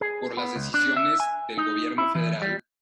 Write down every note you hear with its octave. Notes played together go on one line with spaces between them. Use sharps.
G#4
B3
C#2
D4
E5
G#5
D#4
E4
E3
G3